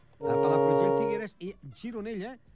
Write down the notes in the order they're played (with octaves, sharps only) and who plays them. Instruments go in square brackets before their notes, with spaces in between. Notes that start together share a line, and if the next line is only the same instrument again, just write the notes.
[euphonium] C#3 [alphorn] A#4